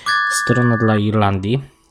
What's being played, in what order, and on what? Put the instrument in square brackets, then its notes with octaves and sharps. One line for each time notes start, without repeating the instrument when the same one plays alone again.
[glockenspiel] D6 F#6 G#6 A6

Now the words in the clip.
Strona dla Irlandii